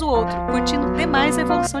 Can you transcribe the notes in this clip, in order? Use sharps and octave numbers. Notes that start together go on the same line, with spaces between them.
F3
B3
F#3
B3
F4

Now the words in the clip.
o outro, curtindo demais a evolução